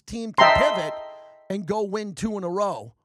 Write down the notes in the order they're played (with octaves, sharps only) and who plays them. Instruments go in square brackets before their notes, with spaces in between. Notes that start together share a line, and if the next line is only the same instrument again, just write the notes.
[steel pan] D#5 E5 G5 A5 A#5 C6